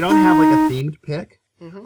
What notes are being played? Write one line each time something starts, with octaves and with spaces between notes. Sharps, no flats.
D#4